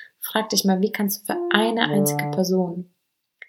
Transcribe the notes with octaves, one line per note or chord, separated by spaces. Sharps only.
F4
D3